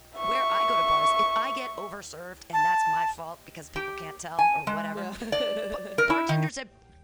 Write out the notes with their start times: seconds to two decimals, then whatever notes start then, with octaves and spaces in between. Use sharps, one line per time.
0.18 E5 C#6
2.53 A5
3.76 G4
4.39 G#5
4.67 G#3
5.32 D5
5.98 A#4
6.10 E4
6.29 D#3